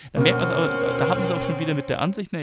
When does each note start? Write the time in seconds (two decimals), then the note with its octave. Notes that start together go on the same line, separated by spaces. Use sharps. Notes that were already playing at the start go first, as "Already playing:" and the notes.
0.17 D2 B2 A#3 C4 C#4 A#4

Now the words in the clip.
Da merkt man es auch, da, da haben wir es auch schon wieder mit der Ansicht, ne?